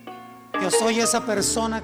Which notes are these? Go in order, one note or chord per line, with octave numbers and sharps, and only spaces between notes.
F#4
G#3 D4
A#4 G#5 A#5
D#5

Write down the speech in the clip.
Yo soy esa persona